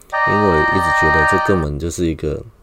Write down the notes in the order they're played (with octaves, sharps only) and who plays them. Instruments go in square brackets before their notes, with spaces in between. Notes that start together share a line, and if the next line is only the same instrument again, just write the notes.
[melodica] D5 D#5 G5 A#5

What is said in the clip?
因为我一直觉得这根本就是一个